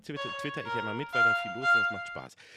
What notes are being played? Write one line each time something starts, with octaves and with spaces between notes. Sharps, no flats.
C#5
A#4
F5
F5